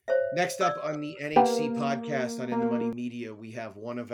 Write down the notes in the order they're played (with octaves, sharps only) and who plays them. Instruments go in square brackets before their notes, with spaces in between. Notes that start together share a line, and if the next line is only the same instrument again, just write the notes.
[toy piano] C5 C#5 E5
D5 E6
[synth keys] A#3 [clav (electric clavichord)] B3 G4
[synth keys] A#3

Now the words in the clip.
Next up on the NHC podcast on In the Money Media, we have one of